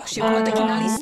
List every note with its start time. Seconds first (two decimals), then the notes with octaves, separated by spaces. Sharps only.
0.21 A3
0.51 A3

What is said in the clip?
Števko má to taký malý váhu.